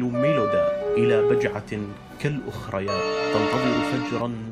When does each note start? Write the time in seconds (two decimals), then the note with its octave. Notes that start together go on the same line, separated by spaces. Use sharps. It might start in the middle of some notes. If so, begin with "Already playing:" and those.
0.14 D5
0.82 G#4
2.88 D4 A4 D#5 F5 A#5 C#6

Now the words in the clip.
ميلودا إلى بجعة كالأخريات تنتظر فجرا